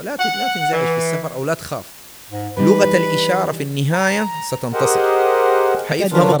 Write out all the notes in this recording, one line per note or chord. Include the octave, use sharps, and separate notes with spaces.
F#5
E3
G#2
E3 G3 D#4 B4
A#5
G4 G#4 A#4 C5 D#5 F#5
C#4 D4 F4 A#4 B4